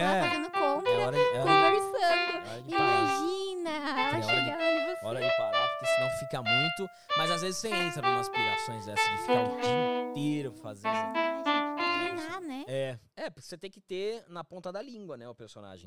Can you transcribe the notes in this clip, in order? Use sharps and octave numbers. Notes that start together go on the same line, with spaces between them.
F4
G4
B4
B4
G4
F4
G4
A4
F5
E5
E5
D5
E5
F5
D5
F4
G4
A4
A4
B3
B3
A3
E4
D4
F4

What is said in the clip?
lá fazendo compra, É de- é de- conversando. é de. Imagina ela é de- chegando em você. Hora de parar, porque senão fica muito. Mas às vezes você entra numa aspirações dessa de Que ficar o legal. dia inteiro fazendo. Personagem. Pra fazendo treinar, né? É, é, porque você tem que ter na ponta da língua, né, o personagem.